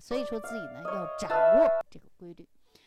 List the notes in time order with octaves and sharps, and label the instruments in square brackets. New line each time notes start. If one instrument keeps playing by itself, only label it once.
[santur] D5
F5
C#5 D#5
B4 E5 F5 A5